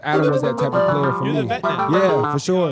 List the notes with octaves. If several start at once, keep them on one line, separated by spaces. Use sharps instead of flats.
C#4 D#4 G4
B4
C4 D4 C5
A#3 C4 B4
A3 B3 B4
F3 G3 D5
E3 F#3
F3 G3
E5
F5
F3 G3 E5
G3 A3 G5
F#3 G#3 D5
D#3 G#4
D3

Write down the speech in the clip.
Adam was that type of player for You're me. the vet now. Yeah, for sure,